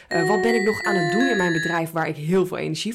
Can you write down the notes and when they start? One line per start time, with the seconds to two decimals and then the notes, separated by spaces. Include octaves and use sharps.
0.11 F#4 A#6
0.49 B6
0.84 F4 A6
1.10 A6
1.20 G#6
1.39 A6
1.57 G#6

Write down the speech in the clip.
wat ben ik nog aan het doen in mijn bedrijf waar ik heel veel energie